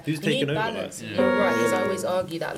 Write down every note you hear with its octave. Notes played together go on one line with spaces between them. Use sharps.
B3 A#4 C5 C#5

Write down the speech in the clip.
Who's you taking need over, balance. like? You're right, because I always argue that.